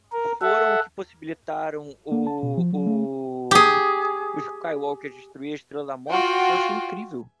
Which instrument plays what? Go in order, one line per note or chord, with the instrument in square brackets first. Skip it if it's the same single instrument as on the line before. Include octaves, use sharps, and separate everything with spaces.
[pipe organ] A#4
A4 E5 F#5
[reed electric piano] A#3
A5
B2
F3
F#3
A3
[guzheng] G4 G#4
[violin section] F4 F#4 G5